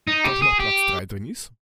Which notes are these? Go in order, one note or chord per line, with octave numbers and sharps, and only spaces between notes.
D#4
G4
G#4
G4